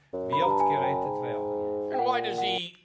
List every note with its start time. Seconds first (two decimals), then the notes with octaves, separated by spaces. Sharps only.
0.13 F#2
0.33 B5
0.42 G2 A#5
0.51 A5
0.60 G#5
0.76 F#2
0.83 G5
1.06 G#2
1.94 G5
1.99 A#2 F#5
2.38 F#5